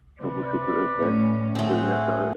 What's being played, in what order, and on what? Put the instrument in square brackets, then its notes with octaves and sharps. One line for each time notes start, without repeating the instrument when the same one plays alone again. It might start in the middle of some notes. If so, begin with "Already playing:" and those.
[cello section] C3 [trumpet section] B4 D5
[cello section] A2 A3 C#4
[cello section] A2 [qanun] A3 C4 [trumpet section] G#4 C5 F#5